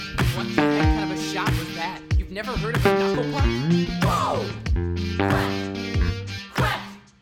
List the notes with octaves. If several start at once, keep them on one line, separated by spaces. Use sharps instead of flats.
C3
A#2
D3
D#3
D#3
G3
D3
C3
A#2
F3
F3
A2
A2
F2
G2
F2
G2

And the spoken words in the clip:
What the heck kind of a shot was that? You've never heard of a knuckle puck? Whoa! Crack! Crack!